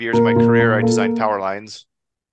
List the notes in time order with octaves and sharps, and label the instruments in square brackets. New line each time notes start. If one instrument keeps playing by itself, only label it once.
[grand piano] A#2 A#4
A#2
A#3
A#3 A4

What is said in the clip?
years of my career, I designed power lines.